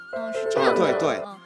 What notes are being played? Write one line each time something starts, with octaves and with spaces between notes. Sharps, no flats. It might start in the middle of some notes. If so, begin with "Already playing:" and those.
C5 E5
A4 C5
A4 C5
G4 B4
B4 D5
C5 E5
B4 D5
C5 E5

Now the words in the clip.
哦，是这样的。对对。